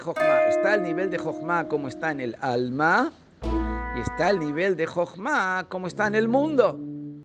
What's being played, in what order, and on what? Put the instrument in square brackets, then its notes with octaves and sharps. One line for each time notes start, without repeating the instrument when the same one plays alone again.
[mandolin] D#4 F4
[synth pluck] A#1 A3 E4 [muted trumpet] B3 [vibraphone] A4 B4
[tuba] C#2
D3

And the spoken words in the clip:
Jochma, está el nivel de Jochma como está en el alma, y está el nivel de Jochma como está en el mundo.